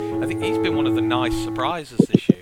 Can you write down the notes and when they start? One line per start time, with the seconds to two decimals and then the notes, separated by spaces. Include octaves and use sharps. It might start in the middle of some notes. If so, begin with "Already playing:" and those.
Already playing: A2 G#4
0.12 A2
0.42 A2 A4
0.73 A2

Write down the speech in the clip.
I think he's been one of the nice surprises this year.